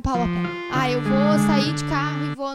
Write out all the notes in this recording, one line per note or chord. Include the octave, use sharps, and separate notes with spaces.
F3
F4
D3
G#3
D3
D3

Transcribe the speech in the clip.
Paulo a pé. Ah, eu vou sair de carro e vou